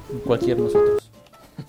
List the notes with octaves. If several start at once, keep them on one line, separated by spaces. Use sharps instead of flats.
G#4
C#4
F4
G#4
G#4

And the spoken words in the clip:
Cualquier nosotros.